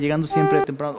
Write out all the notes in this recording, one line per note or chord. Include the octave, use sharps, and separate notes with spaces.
G4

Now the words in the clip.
llegando siempre temprano.